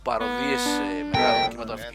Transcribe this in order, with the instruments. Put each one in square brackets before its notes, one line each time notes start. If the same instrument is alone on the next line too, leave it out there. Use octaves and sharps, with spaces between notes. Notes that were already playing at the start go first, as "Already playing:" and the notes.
[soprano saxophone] B3
[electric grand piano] D4
[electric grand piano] C2 A4 B6 [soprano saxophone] A#4 [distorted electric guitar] G5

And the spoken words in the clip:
παροδίες ε, μεγάλων Ναι, κινηματογράφων.